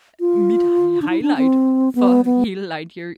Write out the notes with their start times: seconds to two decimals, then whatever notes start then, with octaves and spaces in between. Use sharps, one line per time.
0.20 F4
1.02 D4
1.09 E4
1.22 D4
1.37 C4
1.95 B3
2.25 B3